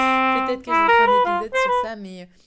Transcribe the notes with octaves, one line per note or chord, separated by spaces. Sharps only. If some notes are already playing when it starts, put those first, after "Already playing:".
Already playing: C4
E4
A#4
B4
F4
C5
B4